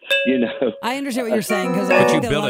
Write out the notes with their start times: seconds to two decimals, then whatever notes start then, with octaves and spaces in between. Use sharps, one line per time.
0.11 C#5 E7 F#7
1.50 F#4 D#5 F6 D7
1.63 B3 C4 E6
1.91 B3 F#4 B4 C#5 D5 G#5 A#5 E7